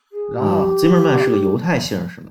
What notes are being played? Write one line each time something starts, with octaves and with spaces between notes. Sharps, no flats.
G#4
G4